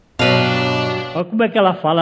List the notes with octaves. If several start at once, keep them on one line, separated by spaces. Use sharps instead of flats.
G2 B2 F#3 D4 B4 F5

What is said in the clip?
Olha como é que ela fala.